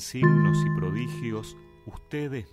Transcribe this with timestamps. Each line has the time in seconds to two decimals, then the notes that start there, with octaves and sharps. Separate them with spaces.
0.22 D#3 G#3 F4 C6 A6